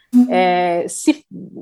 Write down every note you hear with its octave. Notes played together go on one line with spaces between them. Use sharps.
B3